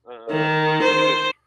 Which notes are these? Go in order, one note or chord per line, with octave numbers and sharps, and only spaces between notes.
D#3
C5